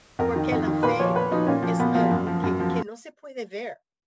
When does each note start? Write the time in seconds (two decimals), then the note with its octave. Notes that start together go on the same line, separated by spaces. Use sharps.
0.19 F2 A#4
0.36 D#3
0.52 F2
0.68 D#3
0.83 A#2 B4
0.99 F3 C#5
1.16 A#2 B4
1.31 F3 D#4
1.47 A#2 C#4
1.63 F3
1.80 A#2 B3
1.95 F3 A#3
2.11 F#2
2.27 F3
2.43 F#2
2.60 F3